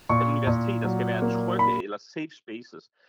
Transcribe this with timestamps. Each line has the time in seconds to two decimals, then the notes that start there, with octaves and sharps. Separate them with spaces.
0.09 A#2 C#6
0.47 A#2
0.84 F#3
1.22 A#3
1.59 B5